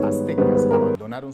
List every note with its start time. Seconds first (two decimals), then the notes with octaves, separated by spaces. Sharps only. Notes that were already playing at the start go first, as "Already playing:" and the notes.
Already playing: G#2 D#3 G3 B3 C#5
0.38 G#2 D#3 G3 B3 C5
0.54 B4
0.71 A#4